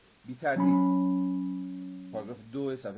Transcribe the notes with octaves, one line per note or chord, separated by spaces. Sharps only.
F#3 C#4 B5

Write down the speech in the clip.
بی تردید پاراگراف دو صفحه